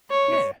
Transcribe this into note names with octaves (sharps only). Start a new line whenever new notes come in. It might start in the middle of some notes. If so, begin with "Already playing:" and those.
C#5